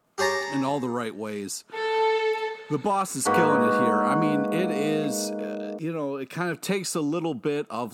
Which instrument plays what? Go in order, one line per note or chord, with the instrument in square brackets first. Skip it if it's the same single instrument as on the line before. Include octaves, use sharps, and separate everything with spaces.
[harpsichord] G4 G#4 C#5 A5 A#5
[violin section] A4
[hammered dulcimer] G#2 A#3 F#4 B4